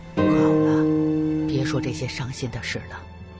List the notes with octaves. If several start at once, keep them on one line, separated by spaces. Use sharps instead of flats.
D#3 D#4 C5